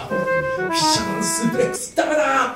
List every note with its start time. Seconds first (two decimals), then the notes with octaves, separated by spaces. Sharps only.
0.09 F#2 D#3 F#3 C5
0.25 C5
0.40 C5
0.56 E2 D#3 F#3 F#4
0.68 E4
0.80 D#4
0.91 E4
1.03 E2 D#3 F#3
1.51 C3 E3 F#4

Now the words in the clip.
フィッシャーマンズスープレックスダメだ。